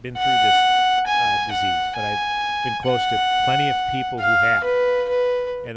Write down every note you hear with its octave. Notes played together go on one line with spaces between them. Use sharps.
F#5
G#5
F#5
G#5
F#5
F5
B4
B4